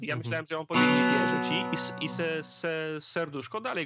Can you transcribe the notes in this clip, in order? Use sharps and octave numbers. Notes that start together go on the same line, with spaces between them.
B2 F#3 B3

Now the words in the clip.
Ja myślałem, że on powie nie wierzę ci i, s- i se, se serduszko dalej